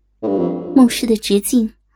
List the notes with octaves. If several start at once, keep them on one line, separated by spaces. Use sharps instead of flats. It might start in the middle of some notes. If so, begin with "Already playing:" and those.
A2
G2
F2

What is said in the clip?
墓室的直径，